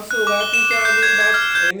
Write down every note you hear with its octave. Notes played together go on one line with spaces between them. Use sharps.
F#6
D6
G7
E7
C7
G6
G#6
G#6
F6
G6